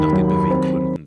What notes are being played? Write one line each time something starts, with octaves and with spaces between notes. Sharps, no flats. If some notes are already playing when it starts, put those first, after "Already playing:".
Already playing: D#2 D#3 B5
F#3
C4